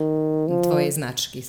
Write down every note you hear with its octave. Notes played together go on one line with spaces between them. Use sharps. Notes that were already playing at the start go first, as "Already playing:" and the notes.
Already playing: D#3
F3